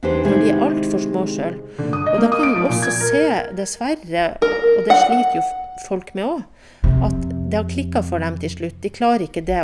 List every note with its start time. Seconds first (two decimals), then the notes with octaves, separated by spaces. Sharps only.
0.03 E2 D4 D#4 G4 B4 C5
0.24 C3 D#3 G#3 E4 G4 G#4
1.78 D3
1.93 D#6
2.06 D#5
2.18 A#3
2.32 D#6
2.43 D7
2.55 F3
2.69 A#2
2.82 G#6
3.00 A#4
4.42 A#4
4.90 F#5
6.84 F2 C3